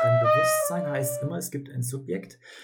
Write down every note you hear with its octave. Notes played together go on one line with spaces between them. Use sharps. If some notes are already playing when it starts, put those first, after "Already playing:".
Already playing: E5
D#5
D5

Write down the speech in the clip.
Beim Bewusstsein heißt immer, es gibt ein Subjekt,